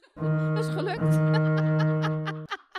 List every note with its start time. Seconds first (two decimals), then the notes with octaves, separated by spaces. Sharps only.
0.18 D#3
0.98 D#3